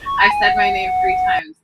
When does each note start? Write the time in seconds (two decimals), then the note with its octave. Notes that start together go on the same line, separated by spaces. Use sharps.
0.05 C#6
0.19 B5
0.30 G#5
0.44 F#5
0.55 F#5